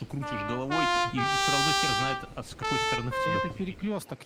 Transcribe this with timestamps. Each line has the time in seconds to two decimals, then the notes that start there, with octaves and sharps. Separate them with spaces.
0.22 D4
0.70 F4
1.18 G4
2.63 A4
3.11 C5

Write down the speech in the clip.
и крутишь головой, и, все равно хер знает, а с какой стороны в тебя. Это перекресток,